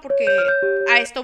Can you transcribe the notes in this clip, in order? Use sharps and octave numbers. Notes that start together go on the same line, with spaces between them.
C#5
C#5 G6
F6
C#5 G6
G4
C#5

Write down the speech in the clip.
porque a esto